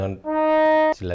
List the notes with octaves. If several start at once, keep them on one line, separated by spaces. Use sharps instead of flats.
D#4